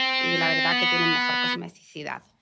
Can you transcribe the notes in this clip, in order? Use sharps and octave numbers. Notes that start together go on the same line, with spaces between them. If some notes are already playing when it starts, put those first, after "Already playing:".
Already playing: C4
B3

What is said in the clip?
Y la verdad que tienen mejor cosmeticidad.